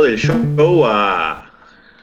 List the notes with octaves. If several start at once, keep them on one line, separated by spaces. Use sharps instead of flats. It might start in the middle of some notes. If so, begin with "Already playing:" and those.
D3
A#3
D3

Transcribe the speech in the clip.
del show a